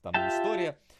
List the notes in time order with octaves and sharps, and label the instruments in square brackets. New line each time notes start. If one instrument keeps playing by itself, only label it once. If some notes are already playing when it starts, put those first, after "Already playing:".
[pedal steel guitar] F4 G4 E5 G5 A5